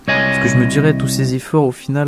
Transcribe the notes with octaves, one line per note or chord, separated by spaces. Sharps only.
C2 C#5 D#5 G#5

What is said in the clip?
Parce que je me dirais, tous ces efforts, au final.